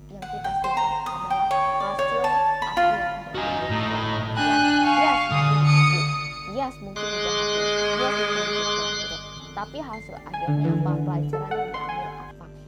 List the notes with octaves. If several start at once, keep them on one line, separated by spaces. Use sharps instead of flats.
F#5
G5
C5
A#5
D#6
G5
C#5
D5
C#5
A5
B5
F4
D#4 F#4 G#5
A2
D4 G5 G#5 F#6
F5 C#6
D3 D#6
D#6 C#7
G#3 C6 D6 F#6
C7
G#5
D3
E3
D3
A4
F#5
C6
G#5